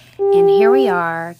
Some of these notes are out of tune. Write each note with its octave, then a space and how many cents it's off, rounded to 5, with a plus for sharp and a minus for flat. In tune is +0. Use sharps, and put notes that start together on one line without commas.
G4 +20